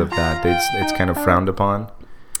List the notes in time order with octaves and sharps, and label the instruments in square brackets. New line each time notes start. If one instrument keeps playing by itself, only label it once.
[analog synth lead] F4 [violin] A#5
[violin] G5
[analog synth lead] D#4
D4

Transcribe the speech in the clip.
of that. It's it's kind of frowned upon.